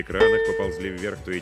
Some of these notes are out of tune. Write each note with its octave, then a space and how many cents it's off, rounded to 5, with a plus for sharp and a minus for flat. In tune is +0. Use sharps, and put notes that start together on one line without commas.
A4 +35